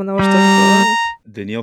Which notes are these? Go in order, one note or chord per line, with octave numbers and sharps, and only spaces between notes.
G3 A#5